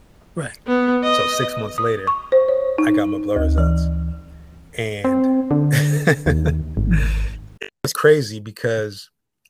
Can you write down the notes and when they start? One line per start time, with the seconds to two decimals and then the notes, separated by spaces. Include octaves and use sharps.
0.67 B3
1.04 D#5
1.78 D#6
2.07 C#6
2.32 C5
2.49 C#5
2.78 D#4
3.36 D2
3.58 E3
5.04 C4
5.51 D3
6.26 D#2
6.77 G#1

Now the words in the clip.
Right. So six months later i got my blood results. And it's crazy because